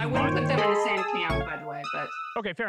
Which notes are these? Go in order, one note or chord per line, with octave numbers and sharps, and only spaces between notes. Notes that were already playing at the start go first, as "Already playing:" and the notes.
G1 A#2 D#3 C5 C#5 G5
G#4 A4 D#5 A5 B5 C6
G#4 A5 D#6 E6
A#1 C#3 A3 C#4 C#6 G#6
F5
D#6 E6 F#6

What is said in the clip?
I wouldn't my- put them in the same camp, by the way, but okay, fair